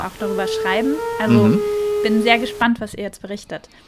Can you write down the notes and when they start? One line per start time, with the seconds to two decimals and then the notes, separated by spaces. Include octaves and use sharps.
0.17 A4
0.95 A#4
1.34 G#4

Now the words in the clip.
Und auch darüber schreiben. Also mhm. bin sehr gespannt, was ihr jetzt berichtet.